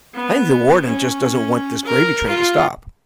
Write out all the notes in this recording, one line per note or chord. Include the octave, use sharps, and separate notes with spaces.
B3
C#4
A#4
F4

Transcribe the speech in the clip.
I think the warden just doesn't want this gravy train to stop.